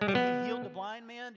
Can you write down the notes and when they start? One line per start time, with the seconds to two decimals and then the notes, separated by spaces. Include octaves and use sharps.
0.01 G#3
0.08 G3
0.15 B3